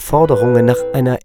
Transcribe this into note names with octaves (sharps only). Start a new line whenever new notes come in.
A1
B4
C4